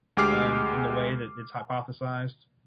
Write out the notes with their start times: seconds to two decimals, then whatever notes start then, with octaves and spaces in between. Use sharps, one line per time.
0.17 D2 G#3 G4 D6 F6 C7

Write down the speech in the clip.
um, in the way that it's hypothesized?